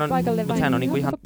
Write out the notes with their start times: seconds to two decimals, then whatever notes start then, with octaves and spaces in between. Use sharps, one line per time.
0.09 F3
0.56 C4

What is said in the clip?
työpaikalle on, vain. Sehän on, niin kuin ihan,